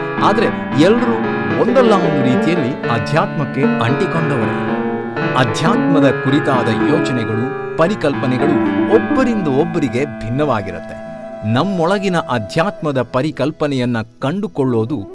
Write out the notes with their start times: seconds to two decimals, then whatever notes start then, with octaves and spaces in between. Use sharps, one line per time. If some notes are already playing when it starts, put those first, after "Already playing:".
Already playing: C#3 E3
0.17 A2
0.45 G2
0.72 A2
0.98 A#2
1.23 C#3
1.50 E3
1.68 G3
1.78 G4
1.86 A#3 F4
1.95 E4
2.03 G3 D4
2.21 A3
2.30 A#3
2.34 G3
2.38 A3
2.56 A3
2.83 D3
3.63 D3 A#3
3.88 C#3
4.15 A#2
4.42 A2
4.68 A#2 A#3
5.17 D3
5.22 E3
5.48 D3
5.66 A#3
5.74 D3 C#4
6.01 C#3
6.28 A#2
6.53 A2
6.80 C#3 E4
6.88 D4
6.97 E4
7.33 G4
7.87 A#2
8.13 A2
8.39 G2 F4
8.53 E4
8.65 G2 D4
8.78 E4
8.92 A2 E4
9.10 D4